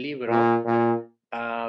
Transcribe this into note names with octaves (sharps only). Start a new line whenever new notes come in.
A#2
A#2